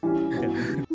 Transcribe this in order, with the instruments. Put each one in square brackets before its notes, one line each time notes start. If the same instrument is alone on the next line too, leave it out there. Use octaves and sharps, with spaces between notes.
[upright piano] E3 G3 C#4
E3 B3 F#4
C#3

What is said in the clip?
みたいなね。